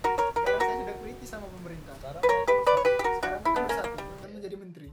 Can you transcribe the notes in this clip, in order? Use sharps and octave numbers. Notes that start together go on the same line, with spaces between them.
F#4 A#4
A#4 C#5
A#4
G4 B4
F#4 A#4
B4
A#4 C#5
G4 B4
B4 D5
C#5
G4 B4
G4
F#4 A#4
D4 F#4
E4
B3 D4
A#3 C#4
A#3
G3